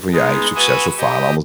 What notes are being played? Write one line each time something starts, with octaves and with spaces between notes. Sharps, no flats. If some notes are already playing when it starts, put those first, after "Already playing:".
G#3 B3 D#4
F#4 B4 E5 G#5 D#6
G4 D#5